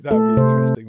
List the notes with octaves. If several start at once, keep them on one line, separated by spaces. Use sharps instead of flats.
A3 A4
C3 C5